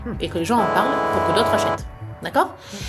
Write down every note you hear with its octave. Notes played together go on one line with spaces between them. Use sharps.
A2 D3 E3 G#3 E4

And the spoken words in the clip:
et que les gens en parlent pour que d'autres achètent. D'accord?